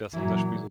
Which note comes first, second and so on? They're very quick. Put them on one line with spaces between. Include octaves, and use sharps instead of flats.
E3 F#3 A#2